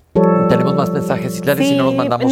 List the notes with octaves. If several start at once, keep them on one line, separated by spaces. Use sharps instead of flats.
F3 G3 A4 C#5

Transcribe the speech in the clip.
tenemos más mensajes, Islali, sí, si no nos mandamos.